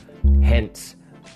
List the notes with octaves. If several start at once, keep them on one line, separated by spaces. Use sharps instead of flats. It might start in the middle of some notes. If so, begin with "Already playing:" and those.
C#2